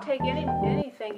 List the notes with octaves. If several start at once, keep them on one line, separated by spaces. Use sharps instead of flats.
E1 A5
G5
D3 G3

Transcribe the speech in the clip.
take any, anything